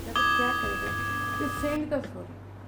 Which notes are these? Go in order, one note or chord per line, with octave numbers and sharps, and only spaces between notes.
D6 D#6 G#6 G7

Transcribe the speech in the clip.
है क्या करेगा? ये सेंट का स्टोरी